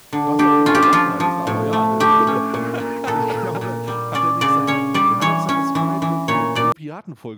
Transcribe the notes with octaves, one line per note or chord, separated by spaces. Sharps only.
D3
D3 G4
C#4 F4
G4
F4
F3 F4
F3
A2
A3
A3 G4
C#4
A#2
A#2
A#2 A4
A#2
A#2
G3
C#4 D5
C#3 D5
C#4 C#5
G3 D5
E3 C#5
C#4
E3
E3
A#2 C#5
A#2 D5